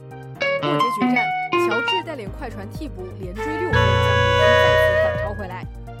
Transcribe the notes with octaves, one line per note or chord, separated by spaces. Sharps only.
C#5
D3
C6
B3
F#5
F4
A#4
A#5
A4
F2 A#2 B4 C#5 G#6
D#5